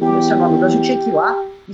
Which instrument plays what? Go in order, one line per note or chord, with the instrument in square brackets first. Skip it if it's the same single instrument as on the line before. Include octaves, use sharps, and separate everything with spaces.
[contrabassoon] E2 [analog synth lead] G4